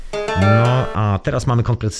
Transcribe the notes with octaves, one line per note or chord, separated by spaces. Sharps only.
G#3
A3
G3
A3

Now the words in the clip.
No, a teraz mamy kąt